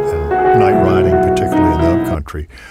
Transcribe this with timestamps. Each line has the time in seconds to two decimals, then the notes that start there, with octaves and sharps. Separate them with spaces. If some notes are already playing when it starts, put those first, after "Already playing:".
Already playing: C#2 G#4
0.31 F#4
0.38 G#4
0.45 F#4
0.71 B1 B2 E4
1.12 F#4
1.52 D#4
1.79 E4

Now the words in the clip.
and night riding, particularly in the upcountry,